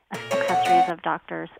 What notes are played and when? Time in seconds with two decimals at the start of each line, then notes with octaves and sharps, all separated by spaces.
0.14 A#2 A#4
0.31 F3 A3 C4 C#5
0.48 A#2 F#5
0.65 F3 A3 C4 F#5